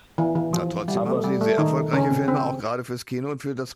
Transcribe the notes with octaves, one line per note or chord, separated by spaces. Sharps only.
E3
E3
F3
G3
A3
G3
A3
D#3 D#4
C#3 C#4
C4
C4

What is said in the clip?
Na, trotzdem Aber, haben Sie sehr erfolgreiche Filme auch gerade fürs Kino und für das